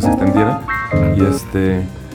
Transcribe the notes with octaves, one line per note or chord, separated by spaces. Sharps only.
A#3 C4 D4 D#4 G#5
C4 C#4 D5
F5 A5 D#6
C#6 E6 G6 A#6 C7
E2 G2 D3 C5 D#5 C7
C#4 G#4 E6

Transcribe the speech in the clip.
se extendiera. Y este